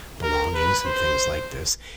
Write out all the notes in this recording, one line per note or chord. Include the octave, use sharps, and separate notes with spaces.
A#4
B4
C5